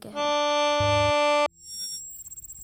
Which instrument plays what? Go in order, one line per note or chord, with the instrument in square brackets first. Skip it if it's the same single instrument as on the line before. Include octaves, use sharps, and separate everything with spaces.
[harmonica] D4